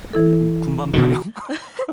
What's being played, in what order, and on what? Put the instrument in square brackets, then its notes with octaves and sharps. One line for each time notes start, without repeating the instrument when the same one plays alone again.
[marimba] E3 E4 A4
[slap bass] B2 D3 D#3 [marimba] F#4